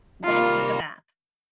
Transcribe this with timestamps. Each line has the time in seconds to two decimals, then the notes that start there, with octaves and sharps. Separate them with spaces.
0.24 C3 D#3 G3 A#3 F4